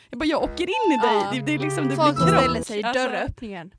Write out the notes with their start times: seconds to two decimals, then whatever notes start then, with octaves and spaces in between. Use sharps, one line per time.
0.35 C#2
0.72 A5
1.28 C#3
1.59 G4
2.16 D#2 E3 E6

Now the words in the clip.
Jag bara, jag åker in i dig. Ja. Det, det, är liksom, det Folk blir som krock. ställer sig i Alltså, dörröppningen.